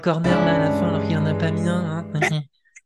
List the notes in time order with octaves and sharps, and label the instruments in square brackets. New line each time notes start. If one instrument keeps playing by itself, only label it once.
[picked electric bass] C#2 C#3 [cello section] G2 E3 G#3 [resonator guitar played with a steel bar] C#4 D4 E4